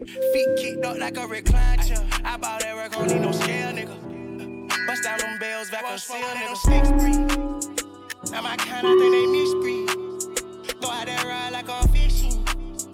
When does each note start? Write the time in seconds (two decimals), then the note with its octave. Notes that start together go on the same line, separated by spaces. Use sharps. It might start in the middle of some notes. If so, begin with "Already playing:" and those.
0.15 C5
2.96 E3 F#3 A3 F4 G#4
4.71 F#6 G#6 A#6 B6 D7 E7
6.22 B5
6.67 C#4 D4 G#5
8.83 F#4 C6 D6 F#7